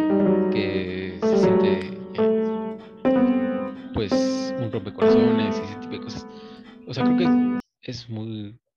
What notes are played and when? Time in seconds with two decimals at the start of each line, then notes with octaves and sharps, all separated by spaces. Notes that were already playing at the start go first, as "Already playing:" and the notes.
Already playing: D#4
0.10 G3
0.20 G3
0.25 F#3
1.22 A3
1.32 G3
1.43 F#3
1.53 G3
2.18 A3
3.05 C4
3.16 B3
4.11 C4
5.02 A3
5.08 B3
7.00 B3
7.25 B3